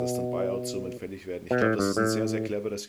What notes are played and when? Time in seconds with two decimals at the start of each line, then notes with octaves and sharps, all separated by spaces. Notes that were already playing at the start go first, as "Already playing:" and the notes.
Already playing: B2
1.51 B2
1.62 A2
1.79 G2
1.97 A2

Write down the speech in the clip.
dass dann Buyout-Summen fällig werden. Ich glaube, das ist ein sehr, sehr cleveres